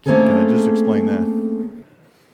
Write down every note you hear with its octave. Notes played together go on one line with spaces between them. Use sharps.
A3 A#3 C4 C#4 G#4 A4